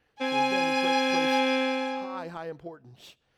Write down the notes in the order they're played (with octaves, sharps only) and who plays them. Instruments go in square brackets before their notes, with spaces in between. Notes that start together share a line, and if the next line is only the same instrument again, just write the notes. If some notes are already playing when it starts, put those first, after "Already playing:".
[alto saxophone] C4 [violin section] G#5